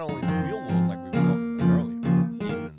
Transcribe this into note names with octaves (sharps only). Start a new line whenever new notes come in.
D#4
F2 C4
D#3
G#2 F3
D#2 C#3 F3 A#3
F2 C#3 F3
D#2 C#3 F3
G#3
D#3 A#3